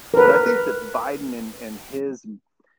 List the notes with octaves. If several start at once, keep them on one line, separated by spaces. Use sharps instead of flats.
A#4 B4